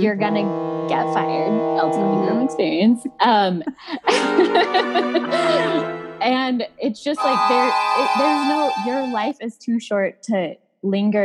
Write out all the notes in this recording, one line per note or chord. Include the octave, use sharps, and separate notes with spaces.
D#3 E3
G3 B3 D4 G#4 A#4 C5
B3 F#4 D5
E3 C4 E4 F4 A4 E5
G#3 G5 A5 B5 D#6